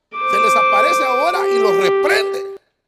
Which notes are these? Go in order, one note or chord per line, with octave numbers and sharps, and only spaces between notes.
C5 D6
G4